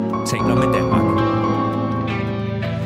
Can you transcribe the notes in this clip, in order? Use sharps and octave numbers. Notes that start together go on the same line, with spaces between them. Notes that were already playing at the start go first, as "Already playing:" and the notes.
Already playing: A2 F#3 A#3 C#4
C#6
B1 A#2 F#3 A3 C4 C#6
D6
C#6
G2 E3 G#3 C#4 E4 C6
C#6
D6
E3 G#3 B3 C#6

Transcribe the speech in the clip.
taler med Danmark.